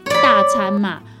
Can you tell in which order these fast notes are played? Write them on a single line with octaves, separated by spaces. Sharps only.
C#5 D5 B5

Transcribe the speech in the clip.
大餐嘛、